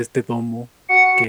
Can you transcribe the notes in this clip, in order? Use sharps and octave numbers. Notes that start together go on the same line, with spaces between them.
F#4 C#7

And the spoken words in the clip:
este domo que